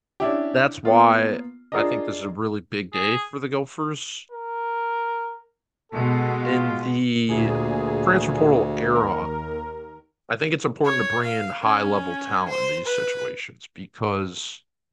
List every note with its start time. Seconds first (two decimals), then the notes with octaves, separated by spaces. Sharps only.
0.20 C#4 D4 E4 G4
0.85 A#3 B3 F4
1.72 D4 F4 G#4 A#4 D5 D#5
2.93 G#4
4.32 A#4
5.92 B2 G#3 A4
6.43 F4
7.29 D2 A#2 G#4
8.94 D#2 A#4
10.85 C#5
11.22 F5
11.62 C#4
12.48 C5
12.86 B4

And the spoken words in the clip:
that's why I think this is a really big day for the Gophers. In the transfer portal era, I think it's important to bring in high level talent in these situations because